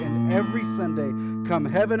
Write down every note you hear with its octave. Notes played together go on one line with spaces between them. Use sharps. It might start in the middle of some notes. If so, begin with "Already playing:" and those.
Already playing: A#2
A2